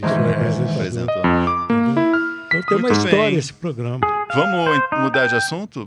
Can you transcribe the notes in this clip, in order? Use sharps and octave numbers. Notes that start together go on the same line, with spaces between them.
G#2 D#3 E3
D#5
F2
D6
A#3
E4
F6
B6
D#6
G#2
G#4
F5
C5
D#4
G5